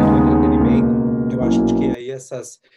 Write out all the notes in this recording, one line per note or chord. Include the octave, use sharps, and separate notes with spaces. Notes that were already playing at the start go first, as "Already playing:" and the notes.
Already playing: D#2 C#3 G#3 B3 D#4
C#2 B2 A#3
B1 B2 A#3 C#4 E4